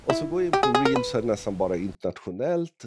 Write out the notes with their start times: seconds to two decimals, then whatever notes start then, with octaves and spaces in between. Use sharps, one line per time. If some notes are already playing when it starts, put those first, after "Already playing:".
0.10 E4
0.53 G4
0.63 G#4
0.75 G#4
0.85 A#4
0.96 B4